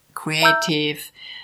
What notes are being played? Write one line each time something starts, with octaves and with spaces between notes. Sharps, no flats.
E5 A#5 E6 G6